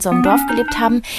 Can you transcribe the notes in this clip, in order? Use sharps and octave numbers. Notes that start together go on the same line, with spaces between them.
B3
D4
C#4
D#4
D4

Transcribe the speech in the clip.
so einem Dorf gelebt haben,